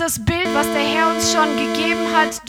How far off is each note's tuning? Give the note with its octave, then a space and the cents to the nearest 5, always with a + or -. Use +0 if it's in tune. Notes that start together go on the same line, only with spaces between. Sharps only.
A3 +20 E4 +40